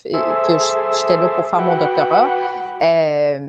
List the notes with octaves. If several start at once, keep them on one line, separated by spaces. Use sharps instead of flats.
G#4 A4 C5 E5
F#4 B4 F#5 G5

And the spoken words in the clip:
et que j'étais là pour faire mon doctorat,